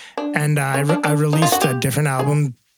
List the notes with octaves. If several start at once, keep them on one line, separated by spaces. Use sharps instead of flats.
D4
C#4
D4
D4
D#4
F4
F#4
G4
G#4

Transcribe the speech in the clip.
and uh, I, re- I released a different album